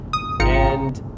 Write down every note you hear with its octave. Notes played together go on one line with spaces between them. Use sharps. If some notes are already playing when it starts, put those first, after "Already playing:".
D#6
G#1 F4 G5 A#5 C#7
C#3